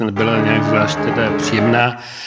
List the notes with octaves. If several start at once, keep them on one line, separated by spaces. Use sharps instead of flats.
D2 G4
D3 G#3 D#4
D2
D3 G#3 D#4
D#2
D3 G#3
D#2 G4
D3 G#3
G#1
D#3 G#3 D#4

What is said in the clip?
nebyla nějak zvlášť teda příjemná,